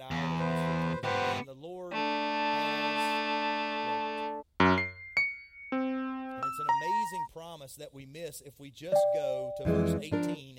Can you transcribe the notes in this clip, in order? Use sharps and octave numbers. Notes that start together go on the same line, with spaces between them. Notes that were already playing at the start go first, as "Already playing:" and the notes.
E2
B4 C5
B3 G4 B4 C5 F#5
A3 D4
F#2
C7
C#7
C4
E6
A#5
D5 G5
F2 E3 G#3
F3 D4 A#4